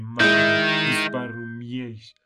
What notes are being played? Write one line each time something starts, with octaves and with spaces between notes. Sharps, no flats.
D#3 G#3 E4 G6